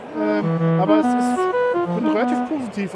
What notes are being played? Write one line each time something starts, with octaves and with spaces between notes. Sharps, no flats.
D#4
E3
E3
D#4
B3
F#4
B4
F4
F3
D#4
B3